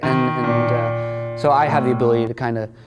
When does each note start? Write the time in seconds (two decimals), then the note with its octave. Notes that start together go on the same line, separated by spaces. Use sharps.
0.03 D#3
0.44 A#2
1.66 A2